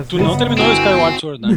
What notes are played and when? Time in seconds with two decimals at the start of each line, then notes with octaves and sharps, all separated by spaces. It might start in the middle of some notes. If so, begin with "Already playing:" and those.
0.19 G1 C#3 B3 D#5 F#5 D#7
0.57 D3 C4 E4 F#4 G#5